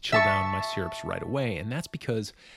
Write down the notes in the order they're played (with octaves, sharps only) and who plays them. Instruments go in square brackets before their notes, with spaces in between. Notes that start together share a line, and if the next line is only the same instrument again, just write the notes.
[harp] E5 A5 C#6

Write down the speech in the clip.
chill down my syrups right away. And that's because